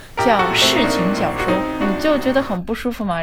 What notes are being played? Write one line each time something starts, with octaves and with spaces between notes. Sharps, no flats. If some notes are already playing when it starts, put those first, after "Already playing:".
A#1 G4 A#4
F#4 A4
A#2
A3 C4
D#4
A#1 A#3 D4
A#2
F#4
A1 C4 D#4
A2 D4 F#4
A1